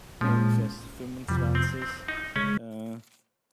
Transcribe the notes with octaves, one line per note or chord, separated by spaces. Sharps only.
A#2 F3 G#3 C#4
F2 C3 F3 G3
C4
C4
D#4
C#3 G#3 C#4